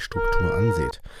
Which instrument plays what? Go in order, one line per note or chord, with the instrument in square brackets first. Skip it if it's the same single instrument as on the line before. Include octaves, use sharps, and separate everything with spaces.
[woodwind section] A#4